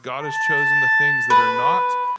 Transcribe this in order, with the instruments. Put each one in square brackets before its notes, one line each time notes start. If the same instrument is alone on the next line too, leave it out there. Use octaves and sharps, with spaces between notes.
[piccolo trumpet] A5
[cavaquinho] B4